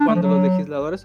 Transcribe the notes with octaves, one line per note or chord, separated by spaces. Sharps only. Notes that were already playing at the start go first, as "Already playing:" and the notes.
D4
A3
F3
F#3